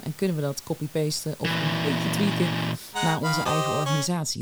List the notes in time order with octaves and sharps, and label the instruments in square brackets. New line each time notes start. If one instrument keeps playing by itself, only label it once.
[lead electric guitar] A#2 E3
[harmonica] G#3 F#5 A#5
D#3 F5 B5
G4 C5 D#5
C#4 C#6